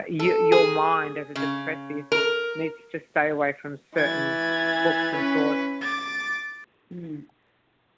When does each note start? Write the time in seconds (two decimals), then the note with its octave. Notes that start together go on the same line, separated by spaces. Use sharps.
0.19 A4
0.52 G#4
1.36 C#3
2.12 A#4
3.96 E3 G#6 A6
5.13 C#4 B4
5.81 D6 A6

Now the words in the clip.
of. You, your mind as a depressive needs to stay away from certain books and thoughts. Mm.